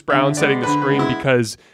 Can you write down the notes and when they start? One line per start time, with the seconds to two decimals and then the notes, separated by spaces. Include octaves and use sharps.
0.10 D3 E5
0.37 G#3 B3 D5
0.63 D3 B4
0.82 B4
0.90 G#3 B3
0.99 E4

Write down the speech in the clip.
Brown setting the screen because